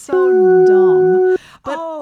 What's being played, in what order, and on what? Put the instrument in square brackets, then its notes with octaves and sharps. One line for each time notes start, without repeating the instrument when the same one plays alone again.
[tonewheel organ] F#4